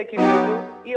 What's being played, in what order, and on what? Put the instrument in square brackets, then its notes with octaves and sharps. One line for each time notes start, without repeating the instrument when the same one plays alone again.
[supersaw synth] F#3 B3 D#4 G4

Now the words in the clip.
equilíbrio. E